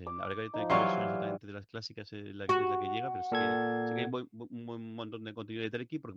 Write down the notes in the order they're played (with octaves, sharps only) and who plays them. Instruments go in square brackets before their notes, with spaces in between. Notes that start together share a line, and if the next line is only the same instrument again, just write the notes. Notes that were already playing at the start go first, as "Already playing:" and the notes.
[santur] D6
F3 D#4
[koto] E3 F#3 F4 [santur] G3 D5 [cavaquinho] C5 F5 C#6
[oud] F#4 [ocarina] F#5
[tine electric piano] A#2 A4 G#6